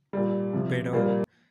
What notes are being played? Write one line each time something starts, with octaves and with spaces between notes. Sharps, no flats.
A#2 G3
C3 F3
A#2 G3 A#3